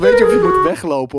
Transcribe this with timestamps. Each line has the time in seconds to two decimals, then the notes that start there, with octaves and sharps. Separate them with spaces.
0.04 B4
0.13 A#4
0.22 G#4
0.42 F#4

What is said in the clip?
weet je of je moet weglopen